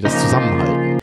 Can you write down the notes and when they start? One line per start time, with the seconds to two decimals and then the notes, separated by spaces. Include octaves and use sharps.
0.05 C#3 F3 A#3 D#4
0.37 F4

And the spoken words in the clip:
das zusammenhalten.